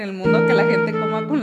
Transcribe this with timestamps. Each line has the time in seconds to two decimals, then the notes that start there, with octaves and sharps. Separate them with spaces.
0.24 E3 A3 D4 A#4
0.92 A4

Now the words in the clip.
el mundo que la gente coma con